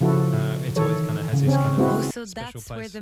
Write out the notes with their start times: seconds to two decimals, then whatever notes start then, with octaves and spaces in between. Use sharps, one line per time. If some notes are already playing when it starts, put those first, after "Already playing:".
0.01 C#3 F3 E4 F#4 A4
0.76 D#3 E3 A4 C#5
1.33 C#3
1.47 C4 C#4
1.78 G#3 B3 C4 E4 F#4